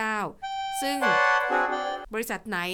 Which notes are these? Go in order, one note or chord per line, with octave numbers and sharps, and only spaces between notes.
G5
B4 C#5 D5 F#5 A5 C6
C4 D4 F#4 G#4
D5 G5